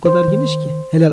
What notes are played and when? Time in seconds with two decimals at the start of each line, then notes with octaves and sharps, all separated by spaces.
0.05 C5
0.28 D#3